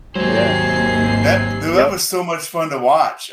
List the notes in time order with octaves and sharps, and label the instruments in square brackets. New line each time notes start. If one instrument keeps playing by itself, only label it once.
[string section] G#1 D#2 C7 [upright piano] F#3 [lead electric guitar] G4 C5 [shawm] G#5